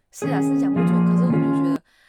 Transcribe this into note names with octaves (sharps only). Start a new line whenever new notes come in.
D#3 C#4 G#4
F3 A#3 F4 G#4
D#3 C#4 F4